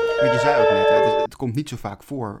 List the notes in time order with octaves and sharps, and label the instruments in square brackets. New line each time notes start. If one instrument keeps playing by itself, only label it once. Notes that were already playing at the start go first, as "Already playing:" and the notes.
Already playing: [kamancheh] A#4
[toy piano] D#5
D5
D#5
[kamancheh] A4 [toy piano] D5
[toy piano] D#5
D5
G4